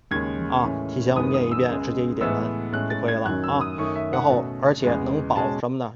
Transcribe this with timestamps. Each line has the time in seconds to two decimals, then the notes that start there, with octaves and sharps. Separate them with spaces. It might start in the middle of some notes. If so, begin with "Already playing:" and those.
0.11 D#2 C#3 G#3 C#4 G#6
0.64 A2 E3 G#3 C#4
1.16 F#2 D#3 G#3 B3 D#6
1.34 D#6
1.52 E6
1.69 C#2 C#3 G#3
2.21 A2 E3 G#3 B3 E6
2.73 A2 G#3 C#4 F#6
2.90 A6
3.08 G#6
3.25 F#2 D#3 F#3 C#4 F#6
3.44 E6
3.61 D#6
3.78 F#2 D#3 A3 C#4 C#6
3.96 E5
4.13 F#5
4.30 B2 A3 C#4
4.83 E2 C#3 G#3 B3
5.36 B2 G#3 C#4 A5